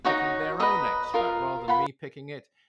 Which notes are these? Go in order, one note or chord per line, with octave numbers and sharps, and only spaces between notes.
D#4 F#4 C#5 F#5
B4 D#5 A#5
F4 A#4 F5
F4 B4 F#5 B5